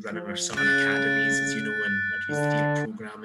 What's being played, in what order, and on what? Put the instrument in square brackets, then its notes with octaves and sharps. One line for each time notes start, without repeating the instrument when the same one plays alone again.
[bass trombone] F3
[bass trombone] C#3 [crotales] F#6 A6 D7
[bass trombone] D3